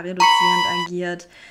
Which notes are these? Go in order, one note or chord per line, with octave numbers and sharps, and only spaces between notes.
A#5 B5 C#6 C#7